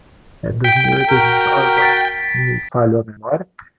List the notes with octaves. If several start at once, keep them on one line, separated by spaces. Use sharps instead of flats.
G5 B6 D7
F#4 A#4
A6 B6